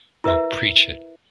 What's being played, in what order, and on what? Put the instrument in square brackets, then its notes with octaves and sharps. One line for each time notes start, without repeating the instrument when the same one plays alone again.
[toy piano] E4 A#4 B4 E5